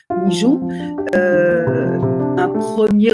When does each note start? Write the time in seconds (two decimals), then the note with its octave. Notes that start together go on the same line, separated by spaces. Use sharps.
0.10 F4
0.27 F3
0.45 C4
0.62 F3
0.80 D4
0.98 G4
1.15 G3
1.32 D#3
1.50 A#3
1.67 C3
1.85 F3
2.02 C3
2.20 D4
2.37 G4
2.54 A3